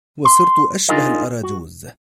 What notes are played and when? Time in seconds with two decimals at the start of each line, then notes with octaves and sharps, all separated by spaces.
0.25 C6
0.89 D4 D#4 F4 G#4 A#4 D#5
1.43 F#4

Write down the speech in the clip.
وصرت أشبه الأراجوز.